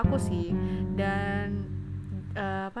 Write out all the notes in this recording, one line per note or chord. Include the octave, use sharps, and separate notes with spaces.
F2 G#2 F3 G3
F#1 G2 F#3